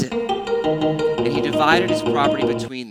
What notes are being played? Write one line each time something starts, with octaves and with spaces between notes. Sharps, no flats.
A#3
G4
A#4
D#3
D#3
A#4
A#2
A#2
D#4
A#2
D#4
A#2
D#4
A#2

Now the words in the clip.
it. And he divided his property between